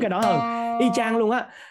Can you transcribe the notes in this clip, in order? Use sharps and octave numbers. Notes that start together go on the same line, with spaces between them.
A#3